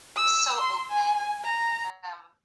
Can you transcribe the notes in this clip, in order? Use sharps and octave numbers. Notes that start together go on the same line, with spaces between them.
E6
C6
G#5
A#5